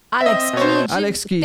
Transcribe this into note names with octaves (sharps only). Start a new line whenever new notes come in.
E5
C4 D#5
B2 C#5
C5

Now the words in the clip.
Alex Kidd, Alex Kidd.